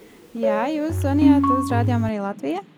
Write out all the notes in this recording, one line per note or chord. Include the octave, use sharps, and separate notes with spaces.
C#5
F#2
C#4
C#6
G#2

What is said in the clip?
Jā, jūs zvanījāt uz rādījumu arī Latvijā.